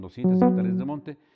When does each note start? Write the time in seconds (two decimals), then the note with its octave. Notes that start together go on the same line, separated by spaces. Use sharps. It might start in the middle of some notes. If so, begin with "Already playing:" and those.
0.24 F#3
0.42 B3